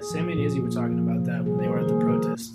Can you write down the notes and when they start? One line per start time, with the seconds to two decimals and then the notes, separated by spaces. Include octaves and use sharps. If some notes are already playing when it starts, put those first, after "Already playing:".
Already playing: G#4
0.10 F3
0.37 A#2
0.65 A#3
0.92 F3
1.20 C3
1.46 G3 G#4
1.59 C5
1.67 A#4
1.74 D#3
1.87 G#4
2.02 A#3
2.08 A#4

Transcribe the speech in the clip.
Sammy and Izzy were talking about that when they were at the protest.